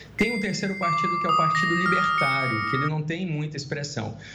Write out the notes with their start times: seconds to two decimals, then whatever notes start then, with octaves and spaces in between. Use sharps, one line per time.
0.19 C7
0.83 D6
1.29 D#6
1.55 A#6
1.86 F6
2.18 C#7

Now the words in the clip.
Tem um terceiro partido que é o Partido Libertário, que ele não tem muita expressão.